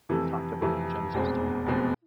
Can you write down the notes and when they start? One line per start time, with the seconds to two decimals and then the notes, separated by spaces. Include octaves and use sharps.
0.09 F2 C3 E3 A3
0.61 F2 C3 E3 A3
1.14 F1 E2 B2 G#3 C4
1.66 F1 E2 B2 G#3 C4